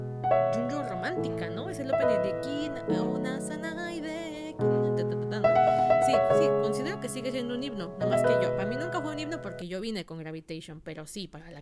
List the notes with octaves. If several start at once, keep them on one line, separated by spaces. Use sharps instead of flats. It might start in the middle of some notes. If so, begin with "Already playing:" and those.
Already playing: B2 G#3
F#5
C#5 E5
A2 E3 A3
E5
B4 D#5
D#3 F#3 A3
B2 G#3
E5
F#5
E5
F#5
E5
F#5
C#5 E5
C#3 G#3 C#5 E5
B2 G#3 D#5
E5
B4 D#5